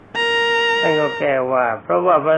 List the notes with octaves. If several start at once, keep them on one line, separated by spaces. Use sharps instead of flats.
A#4 A#5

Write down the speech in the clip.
ท่านก็แก้ว่า เพราะว่า